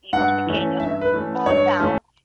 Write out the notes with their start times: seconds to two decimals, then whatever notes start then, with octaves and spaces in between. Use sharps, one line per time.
0.13 G2 F#5
0.46 E3 A3 C#4
0.80 G2 E5
1.01 B4
1.13 E3 A3 C#4
1.46 G2 C#5
1.80 E3 A3 C#4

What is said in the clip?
hijos pequeños con Down,